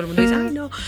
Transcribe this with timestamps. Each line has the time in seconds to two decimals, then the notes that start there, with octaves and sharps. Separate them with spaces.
0.18 A#3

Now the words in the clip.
el mundo dice, ay no,